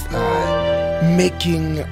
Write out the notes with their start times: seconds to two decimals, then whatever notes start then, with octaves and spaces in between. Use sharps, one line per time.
0.14 A#4 C5
0.44 D5